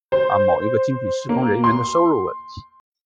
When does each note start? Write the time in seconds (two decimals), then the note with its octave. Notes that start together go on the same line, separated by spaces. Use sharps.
0.12 C5
1.29 A#3
1.64 C6